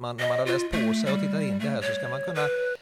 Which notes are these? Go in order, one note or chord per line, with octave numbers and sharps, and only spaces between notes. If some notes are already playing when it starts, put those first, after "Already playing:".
D#5
F4
A3
G3
A3
C#5
B4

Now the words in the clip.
man när man har läst på sig och tittat in det här så ska man kunna